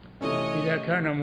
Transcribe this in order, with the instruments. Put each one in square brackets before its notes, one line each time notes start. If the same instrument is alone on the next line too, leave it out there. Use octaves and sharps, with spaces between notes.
[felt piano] C3 E3 A3 C#4 [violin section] C#5 D#5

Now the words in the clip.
إذا كان